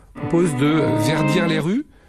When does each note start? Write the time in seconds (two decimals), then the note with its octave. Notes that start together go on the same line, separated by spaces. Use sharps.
0.17 D3 B3
0.78 D#4
1.16 G#3 C4 C5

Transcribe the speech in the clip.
propose de verdir les rues,